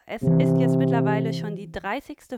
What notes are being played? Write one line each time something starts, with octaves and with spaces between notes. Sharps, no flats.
C3 E3 C4